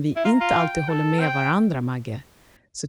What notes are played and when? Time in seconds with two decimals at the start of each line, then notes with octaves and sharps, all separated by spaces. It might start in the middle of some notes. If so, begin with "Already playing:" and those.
0.16 E4
0.25 F4 A#5
0.41 F4
0.57 G5
0.88 A4
1.19 C4 G5